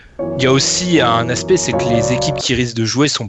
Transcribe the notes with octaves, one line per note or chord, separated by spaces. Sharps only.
F#2 E3 B3 C#5
F#2 E3 B3
C#2 C#3 F#3 C#5
D5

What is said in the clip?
il y a aussi un aspect, c'est que les équipes qui risquent de jouer sont